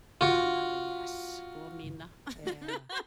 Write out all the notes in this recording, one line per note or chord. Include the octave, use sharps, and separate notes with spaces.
F4 F#4